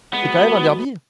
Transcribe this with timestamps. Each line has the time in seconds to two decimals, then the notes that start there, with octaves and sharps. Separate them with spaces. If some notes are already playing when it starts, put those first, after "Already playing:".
0.13 G#3 B3
0.22 F#3
0.32 G#3
0.42 F#3